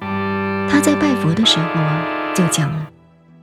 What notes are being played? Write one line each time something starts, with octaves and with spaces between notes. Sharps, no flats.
G2 G3 D5 A5
D#4 F4 G#4 A4 D5 E5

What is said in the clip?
他在拜佛的时候啊，就讲了